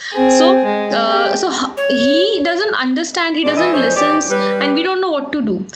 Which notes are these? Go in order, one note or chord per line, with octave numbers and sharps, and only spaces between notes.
C4 G#4
G#3
G#3 G4
C#5
B2 G#3 D5
E3 E4 D#5
F2 C#4 C5
E3 G4 C#5 D5
G3 B4